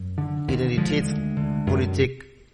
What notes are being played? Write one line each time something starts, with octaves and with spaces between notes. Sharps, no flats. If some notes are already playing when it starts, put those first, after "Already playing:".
Already playing: F#2
D3
D#2
D3 F3 G#3
D2
D3
F#2